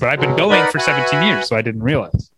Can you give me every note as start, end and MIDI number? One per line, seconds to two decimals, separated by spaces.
0.16 0.44 47
0.16 0.44 54
0.16 0.44 56
0.50 0.70 63
0.50 0.70 70
0.50 0.70 71
0.50 0.70 74
0.50 0.70 78
0.50 0.70 83
0.77 1.43 66
0.77 1.43 71
0.77 1.43 76
0.77 1.43 78
0.77 1.43 80
0.77 1.43 83